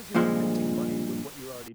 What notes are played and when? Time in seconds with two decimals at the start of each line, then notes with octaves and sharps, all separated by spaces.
0.15 G2 A#2 F3 G#3